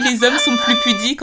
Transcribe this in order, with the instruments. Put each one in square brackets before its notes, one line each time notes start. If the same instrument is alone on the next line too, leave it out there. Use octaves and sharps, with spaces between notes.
[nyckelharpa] D5 D6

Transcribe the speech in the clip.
les hommes sont plus pudiques